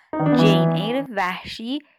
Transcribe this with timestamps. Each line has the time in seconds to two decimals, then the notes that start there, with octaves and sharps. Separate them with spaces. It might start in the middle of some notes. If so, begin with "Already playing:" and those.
0.13 D#4
0.19 D#3
0.26 D4
0.32 B3
0.39 E3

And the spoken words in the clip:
جین ایر وحشی